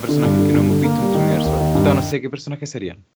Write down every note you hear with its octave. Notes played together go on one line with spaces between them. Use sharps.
D3
G2
D3
G2
D3
A#3
G3
D#3
A#3
D#2
D#3
G2